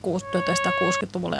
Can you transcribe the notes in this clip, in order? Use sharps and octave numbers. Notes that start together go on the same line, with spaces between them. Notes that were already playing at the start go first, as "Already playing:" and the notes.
C#5